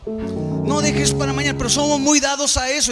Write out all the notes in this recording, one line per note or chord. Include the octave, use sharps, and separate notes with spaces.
A3
F#2
D#3
F#2
G#3
C#2
C#3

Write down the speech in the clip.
No dejes para mañana, pero somos muy dados a eso.